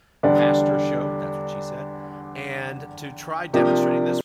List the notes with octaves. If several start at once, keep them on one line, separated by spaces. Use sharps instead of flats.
E2 D3 G3 D4
C3 F3 A#3 D4 G4